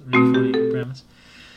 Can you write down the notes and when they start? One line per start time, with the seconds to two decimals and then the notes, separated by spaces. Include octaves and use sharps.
0.13 B2 A3 C4 F#4
0.34 G4
0.54 A4